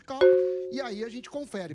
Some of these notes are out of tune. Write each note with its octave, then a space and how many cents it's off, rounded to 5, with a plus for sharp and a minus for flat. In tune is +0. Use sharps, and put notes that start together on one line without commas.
F#4 +0 C5 +20